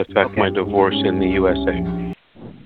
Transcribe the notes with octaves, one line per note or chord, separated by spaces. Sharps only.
G2
G2
G#2
C#4
C2
C#4
A#1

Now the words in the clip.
affect okay. my divorce in the USA?